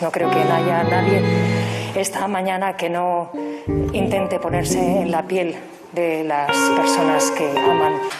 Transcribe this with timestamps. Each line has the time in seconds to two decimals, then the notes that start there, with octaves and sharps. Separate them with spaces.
0.20 C#3 G3 C4 F#4
0.80 A2 F3 G#4 B4 C7
3.34 D4 A#4
3.67 G1 D#2 D3 G4
3.97 A2 A3 B3
4.16 C5 D5 G#5
4.49 G1 C3 D#3 G#4
4.70 F3 F#3 B3 C#4
6.49 C#4 A#4 C5 C#5
7.57 G4 A#5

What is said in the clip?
No creo que haya nadie esta mañana que no intente ponerse en la piel de las personas que aman